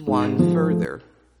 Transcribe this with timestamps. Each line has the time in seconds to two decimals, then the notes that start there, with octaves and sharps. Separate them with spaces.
0.07 G#2
0.39 F3
0.69 A3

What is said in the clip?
one further